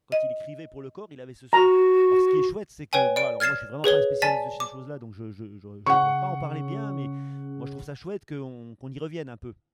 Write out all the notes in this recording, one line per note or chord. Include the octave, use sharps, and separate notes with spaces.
D#5
F#4 A#5
B4 C#5 G5 G#5
D5 D7
F6 G#6 A6 C7 E7
G#4 B4 C#5 G7
D5 G#5 A5 A6 B6
D6
C#3 F#5 C#6